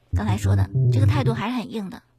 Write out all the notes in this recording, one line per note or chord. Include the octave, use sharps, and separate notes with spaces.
F2
G#2
G2
C3
B2
G#2
G2
B2
C3